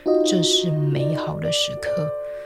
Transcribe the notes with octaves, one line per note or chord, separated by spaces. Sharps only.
D#4 F4 F#4 D#5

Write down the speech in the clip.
这是美好的时刻，